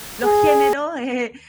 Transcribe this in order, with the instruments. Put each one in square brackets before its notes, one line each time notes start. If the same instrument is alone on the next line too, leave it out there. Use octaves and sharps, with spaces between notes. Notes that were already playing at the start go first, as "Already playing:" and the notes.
[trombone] G#4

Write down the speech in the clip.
los géneros eh,